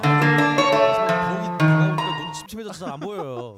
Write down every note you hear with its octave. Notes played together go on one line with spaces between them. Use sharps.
D3
A#3
D4
C#5
A3
F3
D#3
A#5